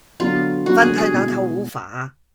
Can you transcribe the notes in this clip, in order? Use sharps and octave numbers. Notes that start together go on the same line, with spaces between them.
D3 F#3 B3 F4
D3 F#3 B3 F#4
G#4
G#4
B2 G#3 B3 E4